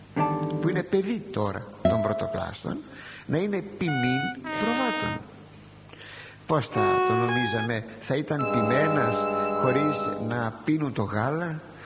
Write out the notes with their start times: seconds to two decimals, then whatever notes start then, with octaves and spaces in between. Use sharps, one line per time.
0.16 E2 D3 D#3 G3 D5 A5
1.85 E5
3.88 F#5
4.46 D#4
6.74 F#4
7.30 G#5
8.39 G2 G#3 E6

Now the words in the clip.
που είναι παιδί τώρα των πρωτοπλάστων να είναι ποιμήν προβάτων. Πως θα το νομίζαμε θα ήταν ποιμένας χωρίς να πίνουν το γάλα